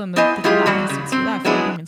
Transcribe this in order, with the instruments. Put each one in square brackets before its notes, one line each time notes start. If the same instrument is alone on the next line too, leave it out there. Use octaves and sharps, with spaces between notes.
[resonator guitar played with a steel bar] B3 E4 C5 D#5 G#5
G#3 E4 F4 G4 G#4
F#3 G3 F#4
C#3
C4
F#3 G#3 B3 D4 E4 G#4